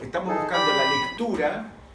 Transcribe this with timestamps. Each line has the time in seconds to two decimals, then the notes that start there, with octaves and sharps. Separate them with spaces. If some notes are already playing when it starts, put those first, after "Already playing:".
0.28 D#4 G#4 A4
0.54 G4 D5 B5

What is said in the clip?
Estamos buscando la lectura